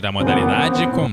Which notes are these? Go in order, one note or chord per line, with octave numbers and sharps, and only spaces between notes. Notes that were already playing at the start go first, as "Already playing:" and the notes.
G#1 F#2 C#3 E3 C4
B3
A#3
B3
B3
C4
B3
C4
A2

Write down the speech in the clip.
da modalidade com